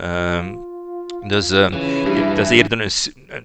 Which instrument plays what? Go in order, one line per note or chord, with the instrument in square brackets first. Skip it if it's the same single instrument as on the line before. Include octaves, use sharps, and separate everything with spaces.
[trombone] F4
[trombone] C#3 [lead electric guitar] E3
[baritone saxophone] G2 [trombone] E4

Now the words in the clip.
Uh, dus die, dat is eerder een,